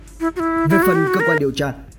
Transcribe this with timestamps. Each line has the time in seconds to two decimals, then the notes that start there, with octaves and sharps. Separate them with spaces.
0.20 E4
0.36 F#4
0.40 E4
0.70 E4
0.82 F#4
0.95 G4
1.07 F#4
1.20 A#4